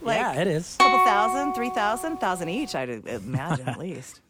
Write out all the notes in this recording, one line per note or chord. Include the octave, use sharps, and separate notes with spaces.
F#4 C#6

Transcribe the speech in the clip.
Yeah, it is. A couple thousand, three thousand, thousand each, I'd imagine at least.